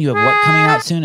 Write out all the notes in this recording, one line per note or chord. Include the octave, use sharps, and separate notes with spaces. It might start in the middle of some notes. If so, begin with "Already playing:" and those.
G#4
A4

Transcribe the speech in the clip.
You have what coming out soon?